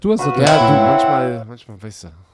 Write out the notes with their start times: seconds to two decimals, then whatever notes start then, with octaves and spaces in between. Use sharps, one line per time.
0.19 F#4 B4 F5 B5
0.47 C4 E4 C#5 F#5